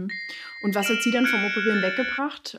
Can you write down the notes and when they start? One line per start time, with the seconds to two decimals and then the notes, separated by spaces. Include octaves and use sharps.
0.09 A#6 C7
0.82 F6 D7 E7 F#7
1.24 F6 F#6 G#6 C#7 D7
1.74 A6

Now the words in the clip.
Mhm. Und was hat Sie dann vom Operieren weggebracht?